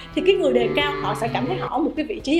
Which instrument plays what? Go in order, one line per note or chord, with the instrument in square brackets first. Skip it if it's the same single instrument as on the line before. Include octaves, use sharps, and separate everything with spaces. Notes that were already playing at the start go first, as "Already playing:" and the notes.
Already playing: [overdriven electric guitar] E3
[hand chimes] F#4
A4
[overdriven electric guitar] D3 [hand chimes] G4
[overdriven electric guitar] D3
[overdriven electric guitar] C#3 [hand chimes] A4
[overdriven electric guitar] B2
[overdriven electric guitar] C#3 [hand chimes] B4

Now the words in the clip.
thì cái người đề cao họ sẽ cảm thấy họ ở một cái vị trí